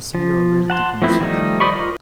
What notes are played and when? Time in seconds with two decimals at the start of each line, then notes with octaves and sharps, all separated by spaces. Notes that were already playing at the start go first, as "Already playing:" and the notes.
0.15 F3
0.70 F#5 A5 C6
1.02 F3 A3 B3 C4 E4
1.20 D#3 F3 G3 A3 D#4
1.60 C5 D5 D#5 B5 C#6
1.73 F4 A#4